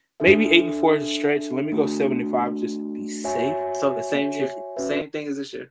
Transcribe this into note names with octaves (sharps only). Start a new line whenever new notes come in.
D4 A4 E5
A3 D4 F#4
F#4 C#5 E5 G#5
C#4 F#4 B4 E5